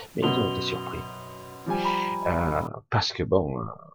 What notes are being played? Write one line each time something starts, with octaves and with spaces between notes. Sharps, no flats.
F#2 B2 C6 F7 G7
F3 G3 G#5
A#5 B5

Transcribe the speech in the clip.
mais ils ont été surpris. Euh, parce que bon, euh,